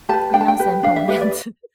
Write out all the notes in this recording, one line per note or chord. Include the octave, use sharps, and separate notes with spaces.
G4 B4 A5
D4 G5
A5
G5
G4 B4
D4 F5
E5
G4 B4 E5
D5